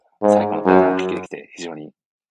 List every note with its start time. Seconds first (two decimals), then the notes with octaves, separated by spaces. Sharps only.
0.22 G#2
0.65 F#2